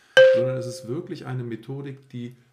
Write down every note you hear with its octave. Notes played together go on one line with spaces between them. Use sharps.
C5